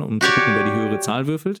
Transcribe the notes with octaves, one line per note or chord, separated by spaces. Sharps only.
F#4 G4 C#5 D5